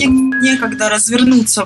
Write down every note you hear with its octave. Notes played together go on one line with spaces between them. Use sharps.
C4
G#6